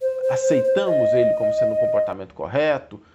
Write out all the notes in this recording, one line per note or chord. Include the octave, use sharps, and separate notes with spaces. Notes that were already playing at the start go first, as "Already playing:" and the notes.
C5
C5
C5
C5
D#5